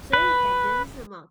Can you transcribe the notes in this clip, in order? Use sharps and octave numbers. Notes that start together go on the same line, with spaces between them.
B4